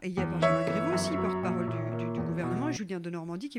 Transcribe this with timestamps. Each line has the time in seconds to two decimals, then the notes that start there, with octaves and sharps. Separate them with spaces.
0.17 E2
0.42 E3 C#5 E5
0.67 G1
0.92 F#2
1.18 F#3
1.43 A#1
1.67 A#2
1.92 A#3
2.17 E2
2.43 B2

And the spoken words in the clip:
Et il y a Benjamin Grévaux aussi, porte-parole du, gouvernement, et Julien de Normandie, qui